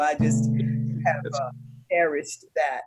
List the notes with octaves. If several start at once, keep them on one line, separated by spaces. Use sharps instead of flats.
B2 D3 A3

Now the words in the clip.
I just have uh, cherished that,